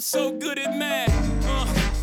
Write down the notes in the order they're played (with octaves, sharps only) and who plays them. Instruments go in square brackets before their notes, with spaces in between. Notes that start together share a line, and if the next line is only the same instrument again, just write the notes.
[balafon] F#3 B3 D#4 C5
G3 B3 D4 E5
E5
F#3 A3 C#4
D#3 F#3 A#3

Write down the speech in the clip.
so good at math. Uh,